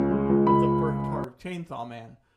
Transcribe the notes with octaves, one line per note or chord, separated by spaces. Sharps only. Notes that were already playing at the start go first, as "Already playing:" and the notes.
Already playing: C#2 C#3
G#3
C#2
C#2 B5